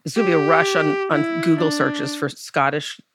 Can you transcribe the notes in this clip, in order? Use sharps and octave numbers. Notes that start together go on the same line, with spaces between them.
G4
E4
D4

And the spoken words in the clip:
There's going to be a rush on on Google searches for Scottish